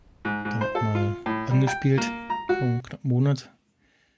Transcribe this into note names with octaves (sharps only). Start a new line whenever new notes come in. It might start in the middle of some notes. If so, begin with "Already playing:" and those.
G#2
G#2
C5
A4
F4
A2
G3
G5
A#3
A#5
F#4